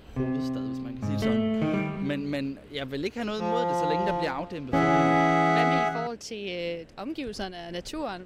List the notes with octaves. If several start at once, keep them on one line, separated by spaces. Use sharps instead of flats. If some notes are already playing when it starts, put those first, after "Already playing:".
C3
G#2
A3
D#3
G3
F3
E3 C#4 G#4 E5 F#5